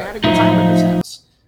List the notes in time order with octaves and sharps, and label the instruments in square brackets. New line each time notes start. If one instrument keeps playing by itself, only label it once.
[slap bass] A2 F#3 [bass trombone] F3 [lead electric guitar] D#4 E5